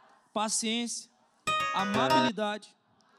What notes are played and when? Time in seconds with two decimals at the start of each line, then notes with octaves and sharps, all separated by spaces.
1.47 D#5
1.60 C#5
1.79 B4
1.94 C3
2.10 D#4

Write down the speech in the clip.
paciência, amabilidade,